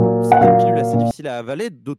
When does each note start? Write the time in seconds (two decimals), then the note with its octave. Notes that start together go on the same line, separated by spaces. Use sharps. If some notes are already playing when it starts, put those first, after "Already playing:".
Already playing: A#2 F#3 A#3
0.32 F#5
0.41 A#2 F#3 A#3 F5
0.93 A#2